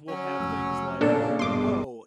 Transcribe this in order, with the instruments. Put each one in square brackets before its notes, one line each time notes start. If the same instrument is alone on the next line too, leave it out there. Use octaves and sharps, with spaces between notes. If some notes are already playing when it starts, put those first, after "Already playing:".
[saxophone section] F#3 C#4
[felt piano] F1 E6
[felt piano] A#2 [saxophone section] C#3 [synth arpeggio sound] D4 A4 A#4
[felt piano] G1 B2 [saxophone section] G2 G#3 [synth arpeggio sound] C6 D6